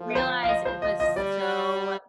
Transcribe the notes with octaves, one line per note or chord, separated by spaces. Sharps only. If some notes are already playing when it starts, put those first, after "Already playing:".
Already playing: F3
C5
F5
D#5
C5
D#5
D#5
G3 D5